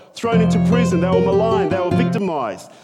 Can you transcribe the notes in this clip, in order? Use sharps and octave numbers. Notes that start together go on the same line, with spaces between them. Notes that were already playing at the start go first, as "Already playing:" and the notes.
C#5
F2 C3 F3 C5
C#5
C5
C5
A#4
G4
G4
F4
C3 F3 C4 F4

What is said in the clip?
thrown into prison, they were maligned, they were victimized.